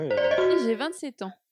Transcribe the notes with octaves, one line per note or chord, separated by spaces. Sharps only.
C5
D5
C5
D#5
F#4